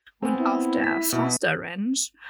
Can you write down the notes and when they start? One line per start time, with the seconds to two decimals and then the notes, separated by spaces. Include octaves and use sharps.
0.22 B3 C4 G#5
0.38 E4
0.84 B6
1.12 B2 E4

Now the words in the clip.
Und auf der Foster Ranch